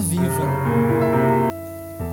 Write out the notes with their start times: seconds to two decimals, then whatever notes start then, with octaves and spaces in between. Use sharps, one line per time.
0.17 C3
0.42 C#3
0.65 A#2
0.89 A#2
1.13 C3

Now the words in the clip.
viva.